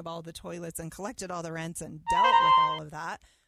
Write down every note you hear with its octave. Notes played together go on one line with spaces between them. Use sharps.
A#5
B5
C5
A#5
C6